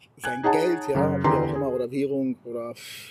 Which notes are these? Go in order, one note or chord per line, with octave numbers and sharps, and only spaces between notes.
G#5 F#6 G#6
D#4 G#4 C#5 F#5 A5
F#2 C#3
E2 D3 G4 B4 A#5 C6
G#4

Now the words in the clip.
sein Geld, ja, wie auch immer, oder Währung oder